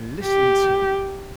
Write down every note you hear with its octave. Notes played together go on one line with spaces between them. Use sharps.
G4